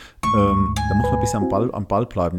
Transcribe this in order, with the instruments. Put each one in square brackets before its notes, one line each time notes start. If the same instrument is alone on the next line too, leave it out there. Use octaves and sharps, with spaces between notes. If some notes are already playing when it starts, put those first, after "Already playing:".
[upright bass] D2 G#2 [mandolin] C#6
[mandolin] G#5
[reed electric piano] B4
C4 E4 F#4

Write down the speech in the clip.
Ähm, da muss man ein bisschen am Ball, am Ball bleiben.